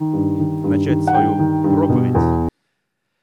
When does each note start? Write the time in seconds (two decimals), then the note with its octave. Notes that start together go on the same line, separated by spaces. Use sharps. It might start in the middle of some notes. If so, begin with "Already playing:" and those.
Already playing: D#3
0.13 G2
0.39 D#3
0.64 G2
0.89 D#3
1.07 F#5
1.14 G2 G5
1.39 D#3
1.64 G2
1.89 B2
2.15 E2